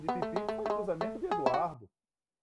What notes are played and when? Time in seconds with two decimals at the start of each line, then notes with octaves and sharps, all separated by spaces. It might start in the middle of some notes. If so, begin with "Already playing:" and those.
0.08 B3
0.22 A3
0.36 G#3
0.49 A3
0.66 A3
0.70 G#3
1.01 A3
1.31 G#4
1.46 E4
1.54 F#4